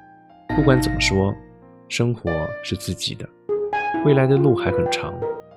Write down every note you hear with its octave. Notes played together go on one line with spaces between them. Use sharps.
G#1 B2 D#4 F5 A5 A#6
D5
G#4
G#5
E4
G4
F4
B4
G5
A#4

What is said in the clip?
不管怎么说，生活是自己的，未来的路还很长，